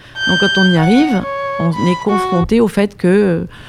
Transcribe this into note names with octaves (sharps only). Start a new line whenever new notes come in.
G6
F#5
C#5
B5
F#4